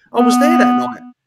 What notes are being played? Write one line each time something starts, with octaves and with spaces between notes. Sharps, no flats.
B3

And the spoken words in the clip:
I was there that night